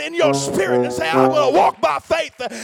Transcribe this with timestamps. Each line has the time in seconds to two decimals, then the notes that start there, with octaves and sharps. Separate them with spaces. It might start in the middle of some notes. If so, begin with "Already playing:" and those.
0.24 C#3
0.68 B2
1.14 C3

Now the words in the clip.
in your spirit and say, I'm going to walk by faith,